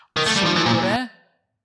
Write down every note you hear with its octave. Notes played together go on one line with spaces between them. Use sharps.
D#3
A3
G3
F3
E3
A#2